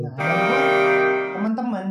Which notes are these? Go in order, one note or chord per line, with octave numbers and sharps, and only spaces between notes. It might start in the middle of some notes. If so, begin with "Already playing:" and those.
C3 D#3 G3 A#3 G5